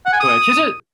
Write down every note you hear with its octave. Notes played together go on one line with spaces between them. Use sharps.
F#5
G#5
D#6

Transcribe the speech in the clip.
对，其实。